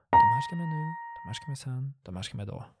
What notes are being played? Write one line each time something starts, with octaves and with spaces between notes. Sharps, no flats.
A#5